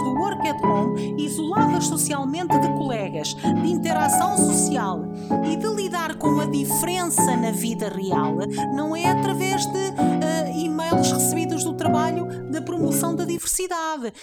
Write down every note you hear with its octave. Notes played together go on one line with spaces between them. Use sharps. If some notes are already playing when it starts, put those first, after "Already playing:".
Already playing: C#3 G#3 D4 B5
A5
A5
C#3 F3 G#3 C#4 B5
D3 F3 B3 D4 A5
D3 G#3 C#4 A5
A2 F3 B3 D4 G#5
F#5
G#5
F#5
F3 G#3 D4
F3 A3 C#4 G#5
D3 G#3 C#4 B5
A5
F3 G#3 C#4 A5
C#3 G#3 C#4 A5
G#5
C#3 G#3 C#4 A5
G#5
F3 B3 D4 F#5
B2 F#3 C#4 F#5
B2 F#3 B3 F5
D3 G#3 C#4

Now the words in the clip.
do work at home, isoladas socialmente de colegas, de interação social e de lidar com a diferença na vida real, não é através de uh, e-mails recebidos do trabalho da promoção da diversidade.